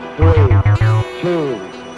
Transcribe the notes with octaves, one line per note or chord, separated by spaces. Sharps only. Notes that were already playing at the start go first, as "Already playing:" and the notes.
F#2
G2
G2
G#2
A2